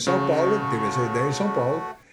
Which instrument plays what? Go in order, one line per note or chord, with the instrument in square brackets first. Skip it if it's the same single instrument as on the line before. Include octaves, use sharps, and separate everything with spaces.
[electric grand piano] C#3 [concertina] A3 F#4 [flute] C#6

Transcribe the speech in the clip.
São Paulo, ele teve essa ideia em São Paulo,